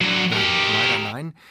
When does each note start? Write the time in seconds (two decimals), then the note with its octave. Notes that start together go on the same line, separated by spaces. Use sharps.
0.01 D3 F#3
0.33 G4 A#4